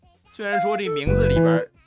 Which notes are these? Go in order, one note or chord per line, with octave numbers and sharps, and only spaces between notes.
F5
A4
F#1 B4
E3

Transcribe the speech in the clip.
虽然说这名字里边